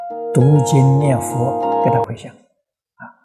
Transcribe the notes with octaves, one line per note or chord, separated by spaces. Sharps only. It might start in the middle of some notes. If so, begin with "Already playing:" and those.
Already playing: F5
D#3 A#3 D#4
F3 A#3 F4 G#5
A#5
F3 A#3 F4 G#5
F3 A#3 D#4
F3 A#3 D#4 F5
A#2 G#3 C#4 F4 A#5
G#5
F5